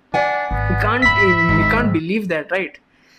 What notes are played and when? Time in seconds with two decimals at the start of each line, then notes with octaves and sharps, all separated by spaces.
0.14 D4 D5 F#5 G#5
0.51 G#1 B3
1.02 G#1 F2 E5 B5 B6
1.49 G#1 E2 G#2 D#3